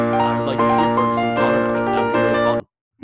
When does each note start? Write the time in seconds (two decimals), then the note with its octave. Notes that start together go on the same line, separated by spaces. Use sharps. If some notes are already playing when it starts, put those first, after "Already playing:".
Already playing: A#2 A#3 D4
0.13 G5
0.20 A#5
0.58 A#2 A#3 D4 C6
0.69 G5
0.78 A#5
0.97 C6
1.17 F5
1.36 A#2 A#3 D4 C5
1.75 A#4
1.87 G4
1.97 A#4
2.14 A#2 A#3 D4 C5
2.34 D5